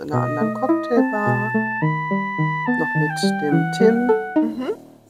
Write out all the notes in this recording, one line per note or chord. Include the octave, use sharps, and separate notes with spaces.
B2 D#5
A3
D#5
E4
C4 A5
B2
A3
D#3 B5
G3
D#3
B3 A5
D#3
G5
G3
E3 F#5
G3
F#5
A4
D#4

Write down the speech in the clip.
in einer anderen Cocktailbar, noch mit dem Tim Mhm.